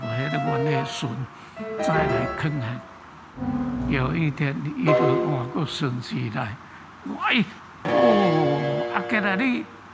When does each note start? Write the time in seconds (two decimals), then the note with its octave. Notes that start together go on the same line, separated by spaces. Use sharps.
0.02 E5
0.32 F5
0.46 A#4
0.74 F#3
1.56 A3 E5
1.78 A3 D#4 E4 D#5 G5
1.93 D1 C2 F3 G4 B6
2.09 C#5 E5
3.36 F#1 C#2 D3 B3 C4
3.69 A#1 C#3
4.87 F4 G4 B4 D#5 F#5 C6
7.85 E2 A#2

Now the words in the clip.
迄个阮诶孙再来看看。有一天，伊就换个顺治来，哎。哦，啊！今仔日